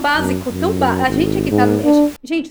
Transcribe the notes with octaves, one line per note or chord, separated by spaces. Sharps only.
F#2
F#2
G#1
G#2
D4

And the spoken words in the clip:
básico tão ba... A gente que tá no. Gente,